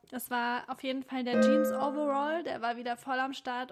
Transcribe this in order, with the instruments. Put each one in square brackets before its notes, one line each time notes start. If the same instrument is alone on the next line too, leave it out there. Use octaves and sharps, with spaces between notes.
[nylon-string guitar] A3 C5 D#5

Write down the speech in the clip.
Es war auf jeden Fall der Jeans Overall, der war wieder voll am Start.